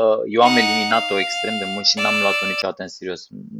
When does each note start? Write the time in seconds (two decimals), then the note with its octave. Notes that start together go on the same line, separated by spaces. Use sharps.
0.41 D#4 F#5
0.92 F5
1.97 D5 E6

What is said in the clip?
eu am eliminat-o extrem de mult și n-am luat-o niciodată în serios.